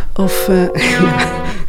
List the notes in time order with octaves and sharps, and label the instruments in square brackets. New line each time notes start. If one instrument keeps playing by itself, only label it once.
[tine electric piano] F#4 A#4 C5
[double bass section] D#2 E3 F#3 [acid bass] B3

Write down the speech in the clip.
Of, uh, ja...